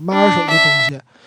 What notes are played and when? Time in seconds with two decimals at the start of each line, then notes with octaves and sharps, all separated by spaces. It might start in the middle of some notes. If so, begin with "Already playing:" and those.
0.13 D4
0.50 E5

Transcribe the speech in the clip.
卖二手的东西，